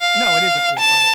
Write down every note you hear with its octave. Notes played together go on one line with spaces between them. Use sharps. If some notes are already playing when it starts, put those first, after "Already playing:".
Already playing: F5
A5